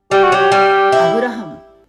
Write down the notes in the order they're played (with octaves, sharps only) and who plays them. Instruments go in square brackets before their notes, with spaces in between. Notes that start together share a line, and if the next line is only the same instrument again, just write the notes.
[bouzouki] G3 [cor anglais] G4
[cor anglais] F#4
[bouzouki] F#3 [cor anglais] G4
[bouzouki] G3
E4